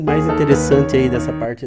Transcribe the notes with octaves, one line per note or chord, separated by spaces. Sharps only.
D#2 G#4
D#3 A4
D#2 B4
D#3 C#5
D#2
D#3